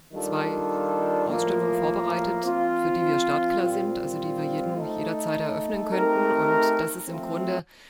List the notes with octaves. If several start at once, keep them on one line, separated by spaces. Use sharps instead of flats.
D#3 G3 D4 F4 A4
A2 F3 A#3
F3 C4 F4
A#2 G3 C4 F4
A3 D#4 A4
A3 C4 D#4 G4 A#4
F3 A3 C4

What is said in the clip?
zwei Ausstellungen vorbereitet, für die wir startklar sind, also die wir jeden jederzeit eröffnen könnten. Und das ist im Grunde